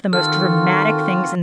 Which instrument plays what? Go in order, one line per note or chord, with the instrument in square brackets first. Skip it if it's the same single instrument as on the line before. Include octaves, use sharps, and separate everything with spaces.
[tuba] D#3 [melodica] C4 F4 F#4 [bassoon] A4 [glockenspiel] F6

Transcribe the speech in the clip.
the most dramatic things in